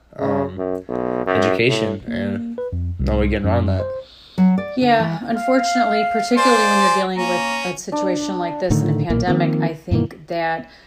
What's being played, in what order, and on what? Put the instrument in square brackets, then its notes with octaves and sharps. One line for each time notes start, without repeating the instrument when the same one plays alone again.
[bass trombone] C#3
F#2
B1
F#2
A2
[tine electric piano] A#3
B4
F2
C2
F#2
C5
[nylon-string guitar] F#3
D5
D3
E3
[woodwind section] F5
[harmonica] G#4 C5 D5
[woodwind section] A#3 A#5 [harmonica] C#4
[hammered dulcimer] D4
[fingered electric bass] A2 D3 D#3 A3
B1 A#2 A#3
D#3 F3 A#3 C4
G2 B2 D#3 A#3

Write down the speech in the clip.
um, education, and no way getting around that. Yeah, unfortunately, particularly when you're dealing with a situation like this in a pandemic, I think that